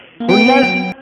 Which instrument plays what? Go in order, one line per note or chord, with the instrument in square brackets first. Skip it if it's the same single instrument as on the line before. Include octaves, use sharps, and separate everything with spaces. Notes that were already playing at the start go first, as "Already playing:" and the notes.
[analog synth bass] A#3
[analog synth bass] B3 [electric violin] G5
[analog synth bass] B3
F#3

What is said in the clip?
Xullas